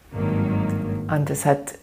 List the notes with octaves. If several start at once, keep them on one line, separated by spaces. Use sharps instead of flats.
G#1 G2 D#3 F#3 A#3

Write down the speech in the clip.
Und es hat